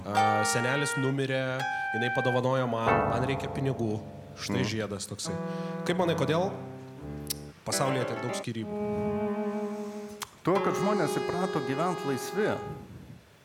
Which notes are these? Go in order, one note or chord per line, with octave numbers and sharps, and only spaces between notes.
A4 A#4 G5 D6
G5 G#5
D2 G2 C#3 A3 A4
E3 F#3
G2 E3
C3
D2
G3 E4 B4
D3 C4
C3 C#4
C#4 A4
G3 G#3
G#3 A3
F#3 E4 G4 G#4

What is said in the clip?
a, senelis numirė, jinai padovanojo man, man reikia pinigų, štai Nu. žiedas toksai. Kaip manai, kodėl pasaulyje tiek daug skirybų? Tuo, kad žmonės įprato gyventi laisvi.